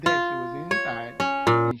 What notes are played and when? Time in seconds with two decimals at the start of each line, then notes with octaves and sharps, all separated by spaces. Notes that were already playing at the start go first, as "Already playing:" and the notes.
0.06 F4
0.71 C#5
1.20 C#4
1.47 A#2